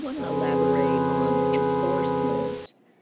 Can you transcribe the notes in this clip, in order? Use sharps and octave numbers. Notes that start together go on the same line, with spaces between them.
F2 C#3 G#4 B4 C5